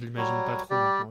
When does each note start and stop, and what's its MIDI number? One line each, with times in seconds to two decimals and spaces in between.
0.17 0.62 54
0.17 0.62 55
0.17 0.62 66
0.17 0.62 73
0.70 1.02 55
0.70 1.02 67
0.70 1.02 74